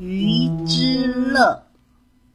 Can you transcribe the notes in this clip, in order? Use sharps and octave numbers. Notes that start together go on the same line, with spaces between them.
E3
E3
B3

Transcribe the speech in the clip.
鱼之乐》，